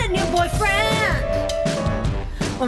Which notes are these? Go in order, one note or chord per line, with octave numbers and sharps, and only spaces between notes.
E5 F#5
D#5 F5
B2 D5 E5
C#5 D#5
C#5 D#5
D5 E5
D5 E5
A2 E3 C#5 D#5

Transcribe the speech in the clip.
a new boyfriend. Or